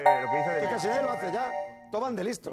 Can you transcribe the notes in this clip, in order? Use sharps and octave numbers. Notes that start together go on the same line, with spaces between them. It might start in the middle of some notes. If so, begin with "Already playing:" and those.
D5 F#5 G5 A#5 A#6 C7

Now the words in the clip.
eh, lo que dice del que casi nadie lo hace ya. Toman de listos.